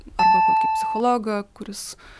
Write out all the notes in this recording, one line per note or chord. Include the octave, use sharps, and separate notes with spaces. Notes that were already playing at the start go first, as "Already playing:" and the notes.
A5